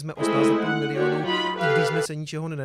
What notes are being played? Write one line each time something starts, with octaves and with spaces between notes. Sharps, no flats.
G#3 A3 C4 E4 G#4 D#5
F#5
A#3 D4 F#4 G4 C#5
F#3 D#4 F4 B5
G4 A4 B4 F5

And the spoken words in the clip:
jsme 18,5 milionů, i když jsme se ničeho